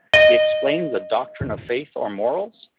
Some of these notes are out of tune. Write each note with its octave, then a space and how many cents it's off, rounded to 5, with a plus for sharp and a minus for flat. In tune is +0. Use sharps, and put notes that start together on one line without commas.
D#5 -15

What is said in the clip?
he explains the doctrine of faith or morals